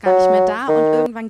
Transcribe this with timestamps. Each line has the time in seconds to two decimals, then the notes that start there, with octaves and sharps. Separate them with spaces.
0.06 F#3
0.68 D#3